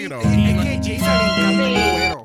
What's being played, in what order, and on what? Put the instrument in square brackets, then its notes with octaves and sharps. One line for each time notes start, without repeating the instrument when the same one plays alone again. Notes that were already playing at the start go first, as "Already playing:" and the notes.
[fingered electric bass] E2 B2 D#3 [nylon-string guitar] G#2
[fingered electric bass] E1 C3 C4
[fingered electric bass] D#1 F#3 [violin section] E5 C6 F6
[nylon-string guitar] E3 [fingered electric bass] G3
[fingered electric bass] D#1 [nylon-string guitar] G#4 [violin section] F#5 D7